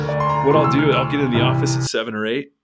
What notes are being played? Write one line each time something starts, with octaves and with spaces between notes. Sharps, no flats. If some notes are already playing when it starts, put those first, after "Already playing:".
Already playing: D2 D3 A#4
D5
C6
A#5
D2 C3 E3 C6
E6
F6
E6
C2 C3 E3